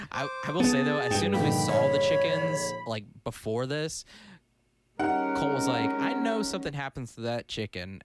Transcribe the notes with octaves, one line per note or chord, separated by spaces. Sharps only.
C5 D6
B3 G#4 A5
G2 G5
A#1 D3 D#3 G5 B5
C#5
G#3 C#4 D#4 G4 A#4 F#5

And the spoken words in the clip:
I, I will say though, as soon as we saw the chickens, like before this, Colt was like, I know something happens to that chicken.